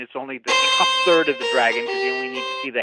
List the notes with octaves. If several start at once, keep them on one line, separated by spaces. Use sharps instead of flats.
C5
A#4
G4
C5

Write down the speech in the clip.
It's only the top third of the dragon because you only need to see the